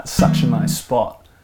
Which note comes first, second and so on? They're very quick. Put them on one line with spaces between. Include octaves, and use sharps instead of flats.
F#3 C#4 D#3 A#3